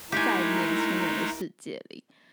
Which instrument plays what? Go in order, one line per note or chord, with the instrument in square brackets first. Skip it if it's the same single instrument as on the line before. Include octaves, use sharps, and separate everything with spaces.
[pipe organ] G#3 A3 D#4 [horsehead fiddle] E4 A#4 [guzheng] G4 G#5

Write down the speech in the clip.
在年轻人的世界里。